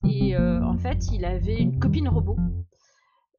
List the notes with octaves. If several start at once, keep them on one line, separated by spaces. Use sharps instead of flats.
C3 D#3 G3
G1 G3 C4
G1 F3 A#3
F2
F2
G1
G1
G1
F2
C3 F3 A#3
F2
D#3 G3
F2
F1 D#3
F1
F3
F2